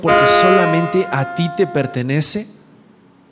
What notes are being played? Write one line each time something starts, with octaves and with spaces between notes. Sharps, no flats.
G#3 F4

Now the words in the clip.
porque solamente a ti te pertenece?